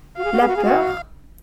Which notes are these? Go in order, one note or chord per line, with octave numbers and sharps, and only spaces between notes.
F#4 F5
G#4
F#4
G#4
F#4
G#4 F5
F#4